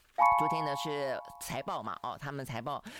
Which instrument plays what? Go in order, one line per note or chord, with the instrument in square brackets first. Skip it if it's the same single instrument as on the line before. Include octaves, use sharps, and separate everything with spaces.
[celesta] F5 G#5 A5 B5 C#6 C#7